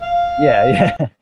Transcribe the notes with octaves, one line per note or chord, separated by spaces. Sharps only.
F5